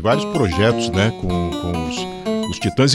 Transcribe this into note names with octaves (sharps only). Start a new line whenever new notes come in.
G#3
F5
C4
A#2
F#3
F3
D4
B3
F#3
A3
B5
F5